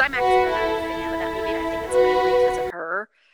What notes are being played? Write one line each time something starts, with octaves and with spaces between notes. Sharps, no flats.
F#4 B4
E4 A4
E4 A4
F#4 B4